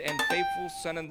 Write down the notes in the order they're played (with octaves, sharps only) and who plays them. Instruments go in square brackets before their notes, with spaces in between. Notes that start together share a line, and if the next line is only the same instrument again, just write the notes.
[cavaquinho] A#5
A5
G5